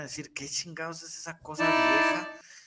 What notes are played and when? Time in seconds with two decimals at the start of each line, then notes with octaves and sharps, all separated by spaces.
1.59 D#4 E4 D5 A5